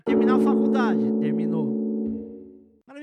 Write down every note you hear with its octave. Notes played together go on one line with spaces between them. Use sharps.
A3 C#4 D4 F#4 A4 A#4